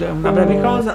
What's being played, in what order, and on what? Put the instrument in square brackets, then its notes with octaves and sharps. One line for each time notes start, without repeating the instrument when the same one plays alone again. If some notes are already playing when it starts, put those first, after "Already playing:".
[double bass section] G2 [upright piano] G3
[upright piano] D3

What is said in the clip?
una breve cosa.